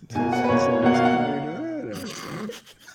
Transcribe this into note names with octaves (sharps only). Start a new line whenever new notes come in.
B2 A#3 G#5
F#5
B4
B2 A#3 C#5
C#5
C#5
B2 A#3 F#5
F5
F#5